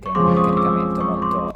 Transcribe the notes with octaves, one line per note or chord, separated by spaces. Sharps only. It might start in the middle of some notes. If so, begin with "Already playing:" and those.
C#6
F2 C#3 F3 G#3 C4 C6 D6
C#6 D#6
D6 E6
C#6 D#6
C6 D6